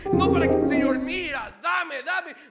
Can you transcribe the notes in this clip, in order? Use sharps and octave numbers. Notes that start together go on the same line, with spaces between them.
G4
F2 C#3 F3 F4 G#4
G4 A#4
G#4 C5
D#4 G4
C#4 F4
C4 D#4